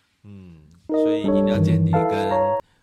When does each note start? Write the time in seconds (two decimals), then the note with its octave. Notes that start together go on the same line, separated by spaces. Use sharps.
0.89 D#4 A#4 D#5
1.24 G3 D4 A4 C#5
1.54 G2 D#3 E3
1.93 E4 A4 B4 F5 A5
2.31 C#5 A#5